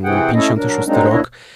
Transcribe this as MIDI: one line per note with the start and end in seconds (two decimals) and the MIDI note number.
0.04 0.31 48
0.04 0.31 52
0.04 0.31 60
0.04 0.31 68
0.04 0.31 78
0.04 0.31 79
0.34 0.51 57
0.34 0.51 61
0.34 0.51 64
0.34 0.51 69
0.34 0.51 75
0.56 0.83 54
0.56 0.83 62
0.56 0.83 70
0.86 1.08 54
0.86 1.08 56
0.86 1.08 58
0.86 1.08 60
0.86 1.08 62
0.86 1.08 63
1.10 1.20 38
1.10 1.20 58
1.10 1.20 62
1.10 1.20 64
1.10 1.20 73
1.10 1.20 75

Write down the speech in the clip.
56 mm, rok